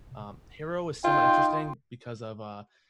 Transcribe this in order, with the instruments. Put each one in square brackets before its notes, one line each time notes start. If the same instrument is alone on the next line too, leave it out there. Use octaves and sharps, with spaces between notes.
[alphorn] D#4 [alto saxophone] F4 [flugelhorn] G5 [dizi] C6